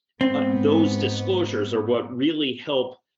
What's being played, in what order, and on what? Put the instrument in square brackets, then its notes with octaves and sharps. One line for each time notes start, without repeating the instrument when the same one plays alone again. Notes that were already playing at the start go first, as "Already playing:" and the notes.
[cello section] G#2 B3 [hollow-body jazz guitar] C4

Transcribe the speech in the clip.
Uh, those disclosures are what really help